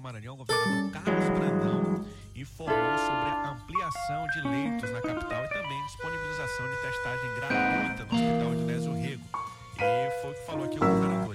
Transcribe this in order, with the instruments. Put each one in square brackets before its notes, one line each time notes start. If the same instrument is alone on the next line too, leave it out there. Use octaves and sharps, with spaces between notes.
[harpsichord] A4 [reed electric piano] A#4 D6
[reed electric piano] G3 C#4
[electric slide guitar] G2 E3 F#3 G#3
[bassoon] D4 [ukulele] E4 A4 B4 [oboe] F4
[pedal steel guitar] C#6
F5
G6
C#4
A#3
B4
D#4
F4
D#5
D5
B5
[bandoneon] B4
[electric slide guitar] A#2 G#3 D#4 [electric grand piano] C4 F#5 [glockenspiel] G6 D7 D#7
[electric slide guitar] E3 F5 A#5 [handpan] A#3
[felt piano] C#6
B4 F5 B6 D#7
D#4 F4
A1 F#3 A#4 E6 B6